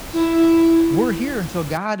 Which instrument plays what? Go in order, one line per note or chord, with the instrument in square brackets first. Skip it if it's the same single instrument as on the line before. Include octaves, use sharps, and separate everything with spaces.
[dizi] E4